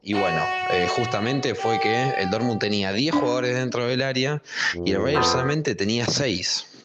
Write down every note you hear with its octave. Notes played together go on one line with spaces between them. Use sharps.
F#4
G4
D4
F2
A3 B3 C5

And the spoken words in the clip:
Y bueno, eh, justamente fue que el Dortmund tenía 10 jugadores dentro del área y el Bayern solamente tenía 6.